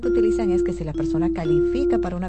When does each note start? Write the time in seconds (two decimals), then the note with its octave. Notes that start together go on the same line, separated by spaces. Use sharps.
0.03 F4
0.94 E4
1.45 F4